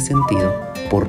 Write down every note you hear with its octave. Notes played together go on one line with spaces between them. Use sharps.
D6
B5
D#5
D5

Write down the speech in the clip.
sentido por